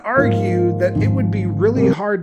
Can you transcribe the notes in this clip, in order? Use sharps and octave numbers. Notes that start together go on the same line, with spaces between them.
G#2 F3 A#3 F4
G#1 G#2 F3
C3 G3 A#3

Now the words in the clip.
argue that it would be really hard